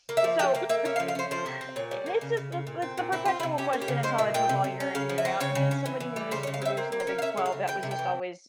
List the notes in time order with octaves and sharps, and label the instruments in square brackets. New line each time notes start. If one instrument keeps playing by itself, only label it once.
[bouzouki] A#3
E5
F3
F3 G5
A#3 F5
A#3 E5
C#4 E5
F5
F3
F5
C#4 C5
F3 C5
C3
C4
A#2 C#5
G3
A#3
C#3
C#3
C#3
A#2
C4
A#2
C4 E4
C4 F4
E4
C3
C#4 G4
A#3
G4
C#3
G#3 C5
A#2 E5
A#2 G5
C3
C3
C#4
C#3 F5
F3
E5
C4
C#3 C#5
C#3
C#4
E3
E3
G3
C#3 C5
C#5
C#3
F5
C4 E5
A#3 C5
A#3
C5
C#4
F5
C#4 E5
G#3
F5
C#3
E3 G5
C3
G5
E3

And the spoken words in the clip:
so it's just it's the perpetual question in college football year in and year out. And as somebody who used to produce in the Big Twelve, that was just always,